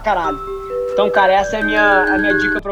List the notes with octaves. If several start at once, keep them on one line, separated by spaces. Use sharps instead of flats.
G4 E6
G4
B4
B4
D5 G6
D5
D#4 G6
G#6
G#4
F#6
D#4 G6
G#6
G4 F#6
F#6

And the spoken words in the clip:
caralho. Então, cara, essa é a minha, a minha dica para